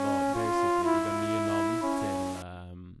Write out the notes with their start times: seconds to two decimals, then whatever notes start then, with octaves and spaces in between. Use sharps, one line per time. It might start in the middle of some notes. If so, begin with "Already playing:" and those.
Already playing: C#4
0.34 F4
0.84 E4
1.83 C#4